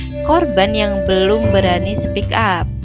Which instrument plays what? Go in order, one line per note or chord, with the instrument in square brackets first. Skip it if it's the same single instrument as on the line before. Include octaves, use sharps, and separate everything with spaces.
[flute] D5
[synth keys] F2 A2 G3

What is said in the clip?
korban yang belum berani speak up.